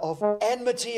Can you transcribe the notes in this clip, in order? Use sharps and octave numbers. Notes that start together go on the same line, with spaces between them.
G#3